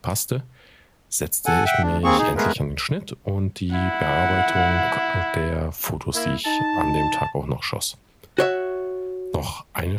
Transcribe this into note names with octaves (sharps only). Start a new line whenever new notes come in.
A4 F#5 G#5
E5 F#5 G5
D2 D4
D#2 A#3 C4 G#4 C#6
D#4 G#4
G#3 A3 B3 G#4 A#4 B4
E4 F#5
A#3 E4
D#4 A5
F#4 C#5 E5